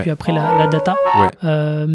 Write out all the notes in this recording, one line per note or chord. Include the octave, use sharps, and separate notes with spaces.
G#3 A#3
D4 A#4 B4
C#5
C#5
F#4 A5 A#5 C#6 E6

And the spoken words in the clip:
puis après la, la data, Ouais.